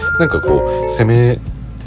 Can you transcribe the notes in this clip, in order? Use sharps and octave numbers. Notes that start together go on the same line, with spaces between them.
F6
F#4 C5 D5 A#5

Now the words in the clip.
なんかこう攻め